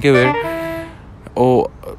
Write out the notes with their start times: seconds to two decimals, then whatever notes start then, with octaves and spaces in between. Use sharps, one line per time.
0.14 D5
0.24 D4
0.34 A#4
0.44 E4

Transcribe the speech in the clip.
que ver. O